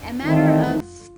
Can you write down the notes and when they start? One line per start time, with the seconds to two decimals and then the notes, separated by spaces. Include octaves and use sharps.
0.25 D#3 E3 G3 A3 C4 D#4